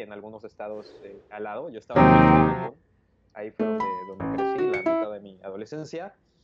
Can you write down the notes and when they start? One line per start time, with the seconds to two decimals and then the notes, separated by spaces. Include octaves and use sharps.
1.96 D#2 C3 F3 F#3 C4 D#4 G4 G5
3.59 A3
3.80 B5
4.20 A1
4.38 G4
4.58 F#4
4.74 C#7
4.86 E4